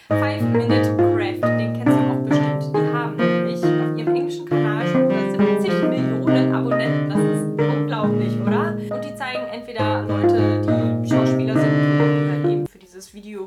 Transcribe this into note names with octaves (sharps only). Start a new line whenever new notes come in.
G#2 D#5
A#2
A#4
G#2
G#2 F4
A#2 D#5
C3 D4
D3 D4
D#3 G#4
F3 A#3
D#3 F4
F4
D3 F4
F3
C4
G3
G3 G#3
F3
D#4
C3
C3 D#4
D#5
D3
D#3 G#3
D3 A#4
A#2 G#3
G#3
D#5
D#5
G#2 C5
G#2
F4
G#2
A#2 D#4
C3 D#4
D3 D#4
A#4
F4